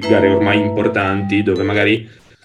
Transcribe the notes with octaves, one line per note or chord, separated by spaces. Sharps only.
A3 E4 B4 E5 A#5
G3
A4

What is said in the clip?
gare ormai importanti dove magari